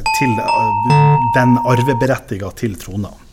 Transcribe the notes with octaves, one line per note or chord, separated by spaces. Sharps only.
A5
A#5
D3 A#5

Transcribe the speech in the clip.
til uh, den arveberettiga til trona.